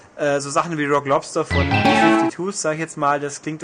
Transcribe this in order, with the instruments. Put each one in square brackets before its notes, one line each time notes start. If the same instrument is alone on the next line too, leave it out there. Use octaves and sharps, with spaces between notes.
[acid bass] F2 [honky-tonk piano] B6
[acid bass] G#2 [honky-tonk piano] G5 E7
[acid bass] A3 [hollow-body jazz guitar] C#4 [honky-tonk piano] G5 G#5
[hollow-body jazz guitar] E4